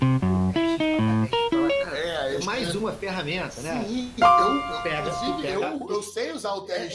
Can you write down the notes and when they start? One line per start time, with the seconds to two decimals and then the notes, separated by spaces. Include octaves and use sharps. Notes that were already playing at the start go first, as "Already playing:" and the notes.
0.02 C3
0.22 F#2
0.56 E4
0.80 D#4
0.99 A2
1.33 A#4
1.52 E4
1.70 C#5
4.22 F5 C6 D6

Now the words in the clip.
tu, TRX pra cá, TRX pra lá, cara. É, é mais é... uma ferramenta, né? Sim, eu, tu pega, inclusive, pega, eu, eu sei usar o TRX.